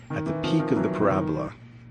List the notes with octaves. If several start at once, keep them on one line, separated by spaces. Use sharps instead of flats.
D#3
E3
D#3 F3
D#3 F3
E3 F#3
E3
D#3